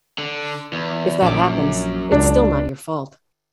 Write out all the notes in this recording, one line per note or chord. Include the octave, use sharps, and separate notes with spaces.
D3
E2
A#1 F#2 D6
C#2 D4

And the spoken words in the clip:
If that happens, it's still not your fault.